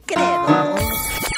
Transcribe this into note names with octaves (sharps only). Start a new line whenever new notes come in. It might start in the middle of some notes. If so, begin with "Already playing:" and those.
F#2 F4
D#3 F#3 B3 D4